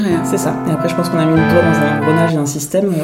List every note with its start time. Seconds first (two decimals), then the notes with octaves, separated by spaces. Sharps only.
0.10 C3 B3 F4 A4
0.73 F4 B4 E5
1.36 A2 B3 E4 A4 D5 G5
1.49 G2
1.62 A2
1.99 F4 B4